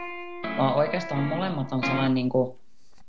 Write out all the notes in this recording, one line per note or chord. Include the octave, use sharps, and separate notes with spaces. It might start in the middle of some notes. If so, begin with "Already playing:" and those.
Already playing: F4
F#3 A3 C#4 E4
D3 F3 A#3 C#4
D3 F3 A#3 C#4 F4